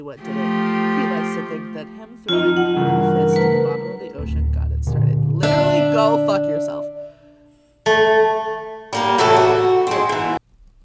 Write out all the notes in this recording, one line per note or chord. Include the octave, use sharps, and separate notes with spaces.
F3 A3 G4
F2 D#4 F4
F#5
G2 C#3 E3 A#4
A3 B4
D1
A#2 D3
D4 E5
A3
G3 A#3 G4
A2 C3 E3 F#4 A4
F#4
G#3 C4
G#2 E3